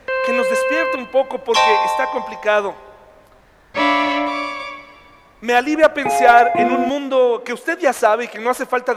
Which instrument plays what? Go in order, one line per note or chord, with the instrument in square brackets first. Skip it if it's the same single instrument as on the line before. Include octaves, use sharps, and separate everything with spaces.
[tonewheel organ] C5
[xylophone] C5 D#5 G5 A5 C6 C#6
[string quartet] D4 C#5 D5 E5 F5 B5
C#5 D6
[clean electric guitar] G#4 [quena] F5
[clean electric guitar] B3 F4